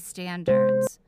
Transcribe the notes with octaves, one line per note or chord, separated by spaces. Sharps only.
C3 G#3 B3 C5